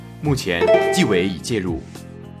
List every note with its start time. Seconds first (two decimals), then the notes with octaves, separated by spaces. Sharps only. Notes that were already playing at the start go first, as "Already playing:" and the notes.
0.61 A4
0.67 E5
0.74 G4